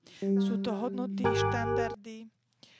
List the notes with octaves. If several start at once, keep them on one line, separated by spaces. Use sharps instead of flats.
G3
G#1 G4 A#4 G#5 D6 F#6